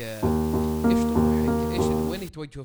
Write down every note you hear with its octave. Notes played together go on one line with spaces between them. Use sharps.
D#2
D#2
A#3
D#2
A#3
D#2